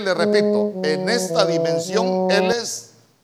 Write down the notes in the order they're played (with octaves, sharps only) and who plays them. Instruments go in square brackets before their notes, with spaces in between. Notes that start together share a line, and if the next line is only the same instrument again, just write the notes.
[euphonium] G#3
F#3
E3
F#3